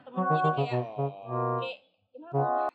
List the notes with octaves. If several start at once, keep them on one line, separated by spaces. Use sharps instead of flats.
F#3 F#4 C#5 F#5
D#3
D#3
C#3
B2
C#3
B2 A#3 F4 A#4
C#3 C#4 F4 G#4 D#5 F#5